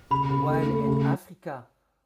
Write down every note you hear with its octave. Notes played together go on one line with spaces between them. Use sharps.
C#3 B5
C#3
A3
A3
C#3